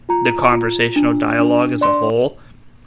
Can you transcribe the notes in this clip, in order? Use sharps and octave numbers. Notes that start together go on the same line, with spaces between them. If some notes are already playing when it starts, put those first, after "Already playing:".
F4 A#5
F4
D4
D4
D5 C6